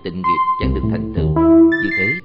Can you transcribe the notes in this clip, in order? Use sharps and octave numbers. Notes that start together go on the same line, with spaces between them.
C6
C2
A2
D#2
E4
A6
C7